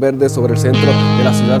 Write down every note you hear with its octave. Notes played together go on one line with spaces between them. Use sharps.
A2 D#3
G#3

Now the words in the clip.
verde sobre el centro de la ciudad